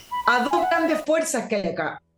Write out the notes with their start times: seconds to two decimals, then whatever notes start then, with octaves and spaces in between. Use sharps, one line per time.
0.11 B5
0.23 B5
0.50 G#5
0.57 E5
0.62 F#5
0.74 F#5
0.80 E5
0.89 D#5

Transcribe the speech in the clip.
a dos grandes fuerzas que hay acá.